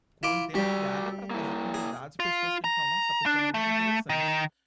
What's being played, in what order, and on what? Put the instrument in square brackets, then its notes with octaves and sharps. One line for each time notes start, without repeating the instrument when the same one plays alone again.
[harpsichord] E4 F4 D6
[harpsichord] G3 [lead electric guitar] F#4 D5
[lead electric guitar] A#3 E4
[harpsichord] G#4
[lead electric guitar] F4
A#5
D4
A3
D#3